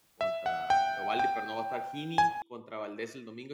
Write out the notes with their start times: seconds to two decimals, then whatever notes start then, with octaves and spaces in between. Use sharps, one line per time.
0.21 E5
0.46 F#5
0.70 G5
1.19 G5
2.18 G#5